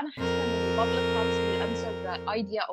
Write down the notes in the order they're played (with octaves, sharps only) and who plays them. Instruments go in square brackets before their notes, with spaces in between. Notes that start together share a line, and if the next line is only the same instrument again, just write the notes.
[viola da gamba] F2 A#4